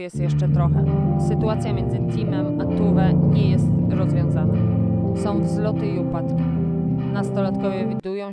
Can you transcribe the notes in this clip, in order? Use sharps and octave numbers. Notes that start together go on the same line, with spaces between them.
D2
E1
G3
F4
A#2
C2
E3
D4
F2
G1
A2
A#1
D3
F2
A2
C4
G3
E3
C3
C4
E2
G3
C3
G3
C3
A3